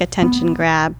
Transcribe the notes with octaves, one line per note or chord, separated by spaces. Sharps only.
B3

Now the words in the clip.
attention grab,